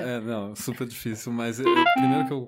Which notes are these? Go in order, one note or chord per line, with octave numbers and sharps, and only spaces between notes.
F4
E4
F5
C4